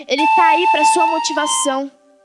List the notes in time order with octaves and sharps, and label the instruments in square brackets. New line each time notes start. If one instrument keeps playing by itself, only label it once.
[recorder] A5
A#5
C6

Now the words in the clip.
Ele está aí para a sua motivação.